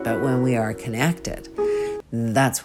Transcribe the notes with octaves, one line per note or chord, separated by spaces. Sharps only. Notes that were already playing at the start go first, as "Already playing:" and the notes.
Already playing: C#4 E4 F#4
B4
A#4
G#4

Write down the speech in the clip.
But when we are connected, that's